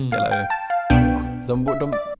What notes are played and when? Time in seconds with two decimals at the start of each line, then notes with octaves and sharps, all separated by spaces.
0.12 F5
0.31 G5
0.50 A5
0.70 F5
0.90 C2 B2 B3 D4 G5
1.68 E5
1.92 D5